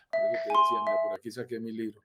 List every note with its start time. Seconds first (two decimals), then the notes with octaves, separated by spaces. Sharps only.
0.13 E5
0.50 G#5 C6
0.87 E5